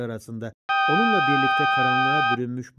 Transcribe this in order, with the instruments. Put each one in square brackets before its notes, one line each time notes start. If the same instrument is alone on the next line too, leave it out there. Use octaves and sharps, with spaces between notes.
[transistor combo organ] G5 D#6